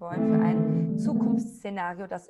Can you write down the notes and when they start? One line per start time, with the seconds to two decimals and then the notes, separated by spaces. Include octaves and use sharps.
0.12 D3 E3 A3 C4
0.28 D#3
0.43 D3
0.54 D#3
0.64 D#3
0.74 D3 E3
0.89 G3 A3
1.05 G#3 A#3
1.16 A3 B3
1.26 A#3 C4